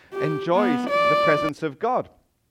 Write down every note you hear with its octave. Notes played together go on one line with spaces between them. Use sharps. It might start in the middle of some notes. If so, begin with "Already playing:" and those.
G4
B3
D5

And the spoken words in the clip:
enjoys the presence of God.